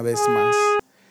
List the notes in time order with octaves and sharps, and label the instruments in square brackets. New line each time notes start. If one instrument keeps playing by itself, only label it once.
[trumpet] G#4